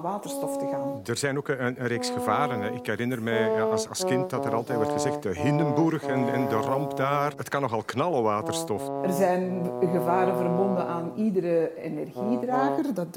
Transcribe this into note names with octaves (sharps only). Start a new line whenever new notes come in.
C#4
B3
A3
F#3
C#3
D3
D3
C#3
E3
C#3
B2
B2
C#3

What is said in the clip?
waterstof te gaan. Er zijn ook een, een reeks gevaren. Ik herinner mij ja, als, als, kind dat er altijd werd gezegd de Hindenburg en, en, de ramp daar. Het kan nogal knallen, waterstof. Er zijn gevaren verbonden aan iedere energiedrager dat,